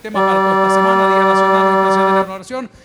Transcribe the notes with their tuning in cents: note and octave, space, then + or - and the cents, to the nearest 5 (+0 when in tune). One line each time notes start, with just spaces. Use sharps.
G3 -35 D5 -10